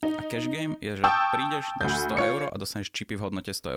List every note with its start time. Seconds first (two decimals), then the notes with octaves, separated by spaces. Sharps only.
0.03 D#4
1.04 G5 A5 C#6 D#6 E6 G6
1.81 D2 G6
2.17 F4 C#5 C#7